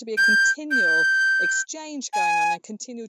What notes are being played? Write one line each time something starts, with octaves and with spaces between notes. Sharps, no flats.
G6
G6
G#5